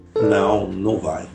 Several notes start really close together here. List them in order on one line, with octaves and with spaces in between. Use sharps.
A4 B4 D5